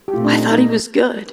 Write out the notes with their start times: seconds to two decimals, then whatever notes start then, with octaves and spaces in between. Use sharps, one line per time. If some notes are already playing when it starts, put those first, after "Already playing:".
0.08 G4
0.13 A#2 A3 C4 F4
0.25 D4
0.33 D#4
0.51 D#4